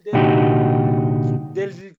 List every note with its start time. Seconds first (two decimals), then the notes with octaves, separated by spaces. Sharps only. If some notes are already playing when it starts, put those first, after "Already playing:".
0.13 C2 A#2 D3 D#4 F#4 G4